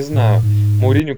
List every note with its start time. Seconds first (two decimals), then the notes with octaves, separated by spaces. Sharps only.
0.13 A2
0.43 G#2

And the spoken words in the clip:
знаю. Мауриню,